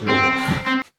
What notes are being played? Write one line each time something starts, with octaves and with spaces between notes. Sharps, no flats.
C4
C4